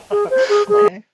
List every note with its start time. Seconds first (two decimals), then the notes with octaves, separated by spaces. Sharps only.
0.11 G#4
0.30 C5
0.49 G#4
0.69 G#4